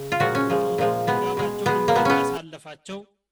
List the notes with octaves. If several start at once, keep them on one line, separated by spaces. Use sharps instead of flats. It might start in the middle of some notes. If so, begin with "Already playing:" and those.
Already playing: C#3
F4
A#2 F3 G#3 F#4
C#4
A#2 F3 G#3
A#2 F3 G#3
B2 G#3 B3
B2 G#3
B2 G#3 B3
A#3
B2 G#3 B3
B3 C#4